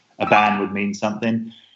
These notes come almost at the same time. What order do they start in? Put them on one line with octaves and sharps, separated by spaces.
G5 E6 G#5 D6 A#5